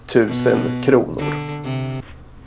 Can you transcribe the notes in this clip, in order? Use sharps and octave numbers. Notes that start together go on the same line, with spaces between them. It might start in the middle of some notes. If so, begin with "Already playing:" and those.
B2
D3
C3